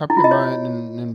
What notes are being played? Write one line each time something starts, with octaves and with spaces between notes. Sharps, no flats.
E4
F4
D#5
C#5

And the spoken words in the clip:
habe hier mal einen, einen